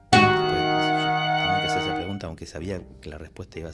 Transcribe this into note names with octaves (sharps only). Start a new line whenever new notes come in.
D#3 F#4 F#5